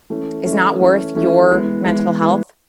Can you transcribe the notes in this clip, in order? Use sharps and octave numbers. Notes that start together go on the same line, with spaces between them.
E3 A3 C#4
E3 A3 C#4
E3 A3 C#4
E3 A3 C#4
E3 G#3 B3
E3 G#3 B3
E3 G#3 B3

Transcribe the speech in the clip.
is not worth your mental health